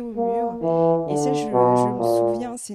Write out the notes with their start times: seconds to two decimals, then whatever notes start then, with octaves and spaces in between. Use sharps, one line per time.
0.16 A#3
0.62 E3
1.07 D3
1.53 B2
1.98 A#2